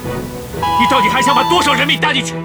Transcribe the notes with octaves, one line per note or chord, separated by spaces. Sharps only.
G#5 B5
A5